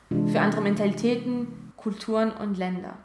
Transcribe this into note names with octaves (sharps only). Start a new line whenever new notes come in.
C3 E3 G#3 D4 F4